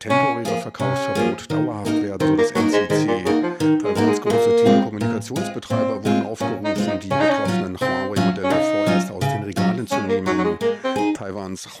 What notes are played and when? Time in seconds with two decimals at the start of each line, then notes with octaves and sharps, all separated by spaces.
0.10 C3 C#4
0.45 F3 A#3 F4 G#4
0.80 C3 C#4
1.15 F3 A#3 F4 G#4
1.50 D#3
1.85 A#3 D#4 F#4 A#4
2.20 D#3 C4
2.38 A#3
2.55 F#3 A#3 D#4 F#4 A#4
2.72 G#2
2.90 G#2 D#3
3.07 A#2
3.25 C#3 A#3 D#4 F#4 A#4
3.43 F3
3.60 D#3
3.84 G#3
3.95 A#3 D#4 F#4 A#4
4.07 G#3
4.26 G#3
4.30 A#2 A#3
4.65 G#3 C4 F4
5.01 A#2
5.36 G#3 C4 F4
5.70 A#2 C4
6.05 G#3 C4 F4
6.40 A#2 C#4
6.64 D#4
6.76 G#3 C4 F4
6.87 D#4
7.10 C#3 C#4
7.20 D#4
7.29 C#4
7.45 F#3 C#4 F4
7.81 C#3 C4
8.16 F#3 C#4 F4
8.44 C#4
8.50 C#3 D#4
8.87 F#3 C#4 F4
9.21 C#3
9.56 F#3 C#4 F4
9.91 G#3 C#4
10.09 A#3
10.26 F#3 D#4 G#4
10.38 F#3
10.44 G#3
10.61 G#3 A#3
10.84 C4
10.96 D#4 G#4